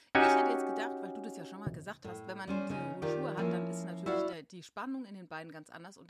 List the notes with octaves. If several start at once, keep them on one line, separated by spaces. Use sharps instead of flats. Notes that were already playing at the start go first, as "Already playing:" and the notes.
C#4 D#4 F#4 G4 F#5 G#5
A2
G3 C#4 C5
C#3 C#4 D#4
D#3 F4 G4 D5
F3 A#3 C#4 E4
E4 F#4 D5 F5